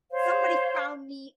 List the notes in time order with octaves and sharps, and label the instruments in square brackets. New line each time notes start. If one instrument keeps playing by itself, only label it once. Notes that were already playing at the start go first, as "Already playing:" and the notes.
[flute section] C5 C#5 F5